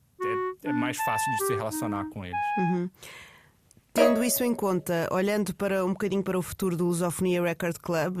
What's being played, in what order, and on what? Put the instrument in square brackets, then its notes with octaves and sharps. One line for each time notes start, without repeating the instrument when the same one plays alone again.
[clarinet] F#4
D4
A5
G4
D#4
G#5
[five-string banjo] G#4 C#5 D#5 E5